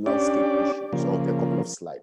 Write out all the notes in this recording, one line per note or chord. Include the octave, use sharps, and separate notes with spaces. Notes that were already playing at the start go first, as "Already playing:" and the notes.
C#4 D4 G4 D5
C#3 F3 A#3